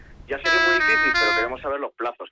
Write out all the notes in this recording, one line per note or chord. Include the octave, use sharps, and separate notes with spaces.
E4
D#4
F4